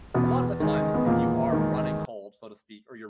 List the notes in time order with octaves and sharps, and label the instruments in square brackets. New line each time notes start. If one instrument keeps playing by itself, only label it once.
[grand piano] E2 [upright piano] B2 B3
[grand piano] D#3 G#3
[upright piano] B3
[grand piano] E2 [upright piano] A#2 A#3
[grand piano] D#3 G#3